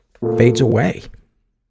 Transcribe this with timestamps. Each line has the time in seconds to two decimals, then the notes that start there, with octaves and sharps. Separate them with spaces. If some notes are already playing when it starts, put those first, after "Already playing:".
0.22 A#2 A3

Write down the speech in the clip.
fades away.